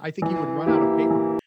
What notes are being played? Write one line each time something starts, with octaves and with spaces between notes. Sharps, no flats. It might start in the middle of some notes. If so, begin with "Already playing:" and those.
E3
A#3 E4 G4
E3